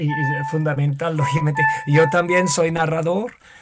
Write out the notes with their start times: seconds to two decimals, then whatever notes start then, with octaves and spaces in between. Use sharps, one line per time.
0.11 A5
1.20 B5
1.56 A5
1.94 A5
2.30 B5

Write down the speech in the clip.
y fundamental, lógicamente. Yo también soy narrador